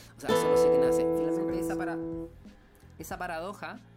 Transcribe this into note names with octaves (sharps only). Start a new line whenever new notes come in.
E3 B3 A4